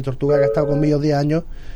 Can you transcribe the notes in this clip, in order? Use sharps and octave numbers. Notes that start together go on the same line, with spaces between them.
A4 C#5
C#4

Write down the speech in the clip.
tortuga que ha estado conmigo 10 años